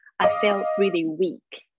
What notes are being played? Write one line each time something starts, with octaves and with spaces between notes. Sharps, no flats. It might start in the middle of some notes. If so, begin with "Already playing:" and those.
D#5 F5 D6 D#6